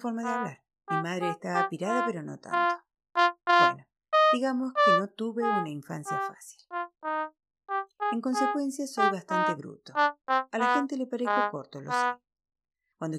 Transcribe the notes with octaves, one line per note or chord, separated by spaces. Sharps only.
B3
G4
G#4
G4
F4
F4
F4
F4
D#5
D5
G#4
G4
F4
D#4
G4
G#4
G#4
G4
D#4
D4
C4
B3
G#3
B3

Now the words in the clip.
forma de hablar. Mi madre estaba apirada, pero no tanto. Bueno, digamos que no tuve una infancia fácil. En consecuencia, soy bastante bruto. A la gente le parezco corto, lo sé. Cuando